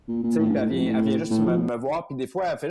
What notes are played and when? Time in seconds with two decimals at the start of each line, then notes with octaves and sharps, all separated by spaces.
0.08 A#2
0.23 A#2
0.38 A2
0.49 G2
0.54 A2
0.69 F2
0.85 A2
1.30 A2
1.45 F3